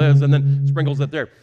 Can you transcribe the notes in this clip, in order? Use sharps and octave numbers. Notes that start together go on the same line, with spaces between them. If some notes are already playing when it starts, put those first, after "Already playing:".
C#3